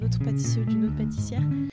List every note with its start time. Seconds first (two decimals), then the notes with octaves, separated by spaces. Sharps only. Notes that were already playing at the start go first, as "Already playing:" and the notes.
0.02 A#1
0.21 C#3
0.44 A#2
0.67 A3
0.88 D2
1.18 G#2
1.38 D3
1.51 C#4